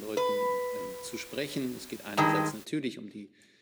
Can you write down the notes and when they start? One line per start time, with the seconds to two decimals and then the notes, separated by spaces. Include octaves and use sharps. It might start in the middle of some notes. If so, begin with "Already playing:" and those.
0.17 B4
2.17 G2 D#3 G#3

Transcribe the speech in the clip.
Leuten ähm, zu sprechen. Es geht einerseits natürlich um die